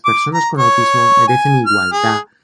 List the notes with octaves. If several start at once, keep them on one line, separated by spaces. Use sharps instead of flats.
D6
A#5
C#5
G#5
F6
G#4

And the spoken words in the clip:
personas con autismo merecen igualdad,